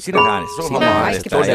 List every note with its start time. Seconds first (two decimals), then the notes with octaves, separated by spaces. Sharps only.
0.15 G#4 B5
0.81 D#4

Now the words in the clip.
Sinä äänestät, on Sinä homma äänestät äänestää.